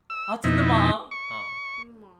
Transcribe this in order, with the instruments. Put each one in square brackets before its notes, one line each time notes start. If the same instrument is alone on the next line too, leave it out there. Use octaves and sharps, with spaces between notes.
[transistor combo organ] E6
F2 B2 D#4 E4
C#6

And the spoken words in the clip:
啊，真的吗？嗯。嗯，